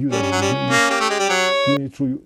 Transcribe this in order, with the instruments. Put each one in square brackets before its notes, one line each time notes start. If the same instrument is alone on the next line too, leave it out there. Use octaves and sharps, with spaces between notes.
[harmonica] G3 [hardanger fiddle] C#4
[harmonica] G3
F#3
G3
A#3
[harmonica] A#3 [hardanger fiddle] G4
[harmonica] A3
G#3
G3
[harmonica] F#3 [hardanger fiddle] C#5